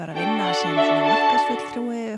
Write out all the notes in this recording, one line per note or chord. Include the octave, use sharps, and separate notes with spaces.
D4 F#4 A4 G5
F#5
E5
A5